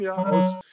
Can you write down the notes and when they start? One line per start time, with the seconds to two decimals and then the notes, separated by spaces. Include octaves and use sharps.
0.17 F#3
0.24 G3
0.31 F#3